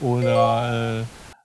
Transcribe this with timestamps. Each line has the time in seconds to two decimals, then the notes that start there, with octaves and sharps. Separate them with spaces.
0.22 C5
0.29 F5
0.35 C#6
0.42 G#5
0.49 F#5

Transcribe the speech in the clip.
oder äh,